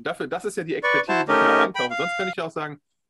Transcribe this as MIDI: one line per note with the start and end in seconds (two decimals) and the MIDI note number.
0.83 1.00 71
0.83 1.00 74
0.83 1.00 85
1.08 1.21 64
1.08 1.21 66
1.08 1.21 72
1.08 1.21 81
1.28 1.64 57
1.28 1.64 61
1.28 1.64 63
1.28 1.64 67
1.28 1.64 70
1.28 1.64 75
1.75 1.85 79
1.75 1.85 83
1.91 2.31 77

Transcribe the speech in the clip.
Dafür, das ist ja die Expertise, die ich mir auch einkaufe. Sonst könnte ich auch sagen,